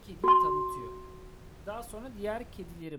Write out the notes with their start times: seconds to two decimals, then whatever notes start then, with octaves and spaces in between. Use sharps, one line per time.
0.24 F#4 C6